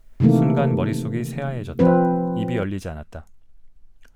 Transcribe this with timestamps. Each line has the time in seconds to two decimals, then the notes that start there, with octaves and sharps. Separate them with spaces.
0.20 C3 D#3 E3 A3 A#3
1.79 F3 C4 B4